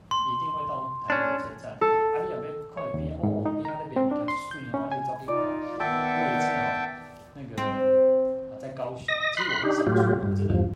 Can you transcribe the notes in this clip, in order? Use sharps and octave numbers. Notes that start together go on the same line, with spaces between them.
C6
C#4 D4
A4
C#5
D#2
G#2
D#4
A#5
C4
D4
C6
G6
C#4
G#5
D#4 F4 D5
D#3 B3 E5 F#5 G5 A5 E6
C4
D#5 A#6
B5 C6 F#6
D4 D#4 G4
A2 F#3 F4 G4
G2
E2 G2 F3